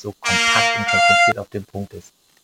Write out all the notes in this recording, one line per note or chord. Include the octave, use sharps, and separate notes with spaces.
A#3
F5